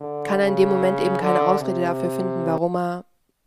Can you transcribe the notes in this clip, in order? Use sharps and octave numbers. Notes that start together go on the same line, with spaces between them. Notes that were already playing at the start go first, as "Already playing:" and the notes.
Already playing: D3
C#3
D3
C3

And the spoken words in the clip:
kann er in dem Moment eben keine Ausrede dafür finden, warum er